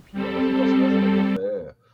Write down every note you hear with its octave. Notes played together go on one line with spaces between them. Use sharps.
G3 C4 A4